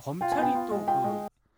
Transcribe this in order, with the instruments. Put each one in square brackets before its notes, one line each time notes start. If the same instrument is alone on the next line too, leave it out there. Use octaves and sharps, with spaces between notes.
[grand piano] F4 [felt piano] G5
[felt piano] G#5
[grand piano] B3 [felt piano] G5
[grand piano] F4
G#3
[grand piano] F4 [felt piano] G5
[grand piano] G#3